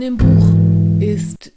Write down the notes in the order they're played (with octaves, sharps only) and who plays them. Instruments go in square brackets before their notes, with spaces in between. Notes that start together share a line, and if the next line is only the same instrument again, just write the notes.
[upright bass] G#2 E3